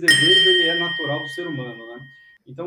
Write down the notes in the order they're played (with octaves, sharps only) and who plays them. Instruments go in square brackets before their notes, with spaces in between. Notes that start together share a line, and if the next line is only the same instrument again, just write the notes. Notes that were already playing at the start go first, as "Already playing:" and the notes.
[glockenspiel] A#6 G7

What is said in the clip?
desejo ele é natural do ser humano, né? Então,